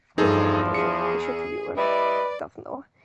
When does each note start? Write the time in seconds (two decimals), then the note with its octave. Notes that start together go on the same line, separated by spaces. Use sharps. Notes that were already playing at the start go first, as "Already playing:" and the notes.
0.18 E2 G2 F3 D#4 G#4 A4
0.74 G#4 C#7
1.77 G3 E4 B4 D5 D#5